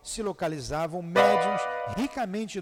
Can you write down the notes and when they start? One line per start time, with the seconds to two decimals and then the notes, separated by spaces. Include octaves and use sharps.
1.16 B4 D5 D#5 F5 F#5 B5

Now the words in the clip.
se localizavam médiums ricamente